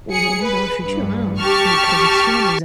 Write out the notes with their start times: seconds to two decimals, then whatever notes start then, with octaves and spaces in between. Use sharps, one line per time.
0.12 G#4 C#7
0.42 B4
0.83 G2
1.40 G4 A5 C#6 F6